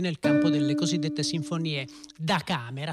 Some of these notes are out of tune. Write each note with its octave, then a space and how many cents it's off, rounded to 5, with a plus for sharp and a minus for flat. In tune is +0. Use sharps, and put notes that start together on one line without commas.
D4 +20